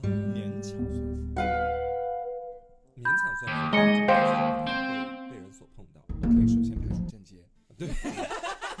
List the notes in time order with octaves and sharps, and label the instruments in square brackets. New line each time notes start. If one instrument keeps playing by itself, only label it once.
[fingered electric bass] G#2 [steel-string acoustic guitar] G3
[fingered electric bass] D1 B3
[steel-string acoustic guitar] B4 F5 F#5
[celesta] B5 G6
[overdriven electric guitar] D#2
[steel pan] G#3 G#5 [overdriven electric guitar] D#5 [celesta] A#6 C#7 G7
[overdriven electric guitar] D#2 [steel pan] C5 G5 [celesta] F5
[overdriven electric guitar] C4
[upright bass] D#3
A#3
A2
D4
F3